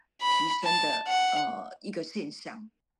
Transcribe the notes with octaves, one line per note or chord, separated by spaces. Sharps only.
B5
A5
F#5